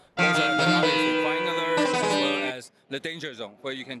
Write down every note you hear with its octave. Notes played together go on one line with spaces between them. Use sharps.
F3 F5
D#3
D#3
F3
D#3 B4
B4
D4
C4
B3
G#3
G3 D4